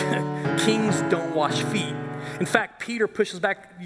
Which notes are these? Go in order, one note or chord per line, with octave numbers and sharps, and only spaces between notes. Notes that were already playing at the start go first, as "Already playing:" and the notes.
Already playing: D3 F#3
C#3 E3
E3
D3
C#3 E3
B2 D3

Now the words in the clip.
kings don't wash feet. In fact, Peter pushes back.